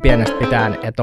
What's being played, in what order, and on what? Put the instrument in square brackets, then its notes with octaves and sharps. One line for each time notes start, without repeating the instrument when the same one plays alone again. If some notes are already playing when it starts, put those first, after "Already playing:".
Already playing: [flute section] E4
[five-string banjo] D4 [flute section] A4
[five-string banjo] C#4 [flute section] C5
[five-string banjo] C4 [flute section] G#4
[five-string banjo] B3 [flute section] E4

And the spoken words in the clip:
pienestä pitäen, että